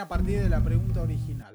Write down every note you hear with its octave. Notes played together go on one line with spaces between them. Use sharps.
F#3
C3
A#2
A2
A#2
D3
D#3